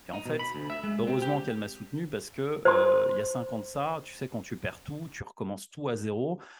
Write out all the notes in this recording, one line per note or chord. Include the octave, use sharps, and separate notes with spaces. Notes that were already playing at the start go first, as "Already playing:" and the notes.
D#4
B2
B5
D2
E5
G#3
C4
G4
C5 C6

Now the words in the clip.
Et en fait, heureusement qu'elle m'a soutenu parce que il y a cinq ans de ça, tu sais, quand tu perds tout, tu recommences tout à zéro